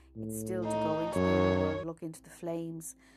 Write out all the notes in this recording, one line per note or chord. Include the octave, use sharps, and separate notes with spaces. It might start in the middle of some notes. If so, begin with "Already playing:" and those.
A2
D#4
F#2 C#5